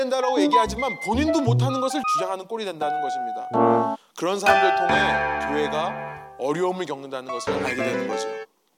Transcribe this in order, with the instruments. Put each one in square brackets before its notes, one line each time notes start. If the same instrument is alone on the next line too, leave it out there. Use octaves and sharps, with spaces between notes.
[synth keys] G#5
D4
B5
C2
C7
E2
E5
B2
D#6
G5
D#6
E5
[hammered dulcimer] F#5
[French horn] A#2 [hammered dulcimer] A3 C#4
[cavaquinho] G4 A5 D6 [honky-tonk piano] E5 F#6 D#7
[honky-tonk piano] D2 G6
[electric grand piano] E5 C#6
B1 G2 C#4 A4 A#4 C5
G#6 A6 C7 D7 D#7
A#2 C5 E5 G#6 E7
G3 C4 B4
A4 C#5 G5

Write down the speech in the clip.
된다라고 얘기하지만 본인도 못하는 것을 주장하는 꼴이 된다는 것입니다. 그런 사람들 통해 교회가 어려움을 겪는다는 것을 알게 되는 거죠.